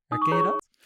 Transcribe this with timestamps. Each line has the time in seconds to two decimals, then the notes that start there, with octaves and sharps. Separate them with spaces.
0.12 D#4 D#6
0.22 C#6
0.31 G#4 C#5 A#5
0.41 C#6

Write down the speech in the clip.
Herken je dat?